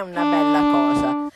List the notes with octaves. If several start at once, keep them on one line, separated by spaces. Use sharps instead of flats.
D4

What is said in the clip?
una bella cosa.